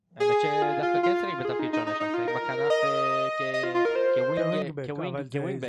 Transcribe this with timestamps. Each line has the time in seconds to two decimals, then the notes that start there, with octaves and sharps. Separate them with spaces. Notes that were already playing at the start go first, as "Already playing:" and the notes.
0.20 G#4
0.62 F4
0.82 F4
1.03 F4
1.45 G#4
1.59 D#4
1.73 D#4
1.87 D#4
2.00 D#4
2.14 F4
2.28 A#4
2.70 D#5
3.54 D#5
3.63 F4
3.74 F4
3.85 A#4
3.95 C5
4.37 D#5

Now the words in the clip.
האמת שדווקא כן שיחק בתפקיד שונה שם, שיחק בכנף אה, כווינגבק, כווינג, אבל זה- כווינגבק.